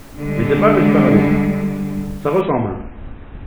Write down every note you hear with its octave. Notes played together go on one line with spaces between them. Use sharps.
D3 G3 G#3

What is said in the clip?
Mais c'est pas un Reshut Arabim. Ça ressemble.